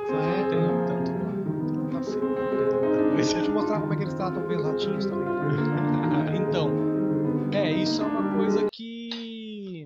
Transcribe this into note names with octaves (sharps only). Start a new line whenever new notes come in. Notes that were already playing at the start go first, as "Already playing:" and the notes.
Already playing: G#4
C4
C4
G#4
F3
A#3
C3
C3
G3
G3
D#3
B3
C4
C4
G#3
C4
C4
G#3
C4
D#4
D4
G#3
D4
D4
F4
D#3
D#3
C4
F4
G#3
G#3
C4
G3
G3
F4
F4
D3
A#3
D4
A#3
D#3
D#4
G#3
D#3
C4
D#4
G3
D3
B3
G3
D#4
D#4
A#3
D4
G3
G3
G#3